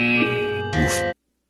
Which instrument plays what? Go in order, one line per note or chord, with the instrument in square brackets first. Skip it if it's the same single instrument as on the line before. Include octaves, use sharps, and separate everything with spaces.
[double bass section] G2 B2 A#3 [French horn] G#4 [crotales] D6 G6 F#7
[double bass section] D#2 G3 B3 [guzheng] F3 [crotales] G6 A#6 B6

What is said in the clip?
Oof.